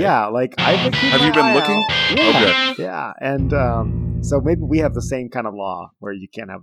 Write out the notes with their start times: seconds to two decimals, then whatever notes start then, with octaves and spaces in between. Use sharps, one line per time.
0.59 F2 B2
0.93 D2 B4
1.34 A5
1.89 E2 C5
2.17 A#3 C5
2.47 C4
3.38 A#1 E2